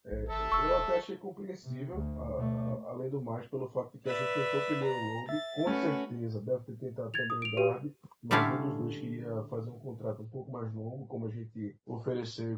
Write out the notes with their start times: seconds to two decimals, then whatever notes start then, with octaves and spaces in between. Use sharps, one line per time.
0.12 A#1
0.29 G#1 A4 E5
0.52 E1 C#6 E6
1.63 C3
1.94 D2
2.36 B2 A3
4.07 B4 D5 E5
4.84 A#5
5.29 E5 A6
5.66 A3 C#4 F#4 B4
7.14 G#6 A6 F7
7.30 D#6
7.42 D7 F7
7.57 F#4 G4 B4 D#7
8.31 D3 G3 A3 C#4 E4 F5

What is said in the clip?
é, eu até achei compreensível, a, a, além do mais, pelo fato de que a gente tentou primeiro o Roby, com certeza deve ter tentado também o Darby, mas nenhum dos dois queria fazer um contrato um pouco mais longo, como a gente ofereceu e